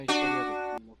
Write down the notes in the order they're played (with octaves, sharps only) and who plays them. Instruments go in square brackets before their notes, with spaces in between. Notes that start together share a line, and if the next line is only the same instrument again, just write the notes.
[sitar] D4 F#4